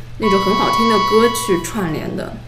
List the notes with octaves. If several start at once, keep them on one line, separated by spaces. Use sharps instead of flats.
B5 C#6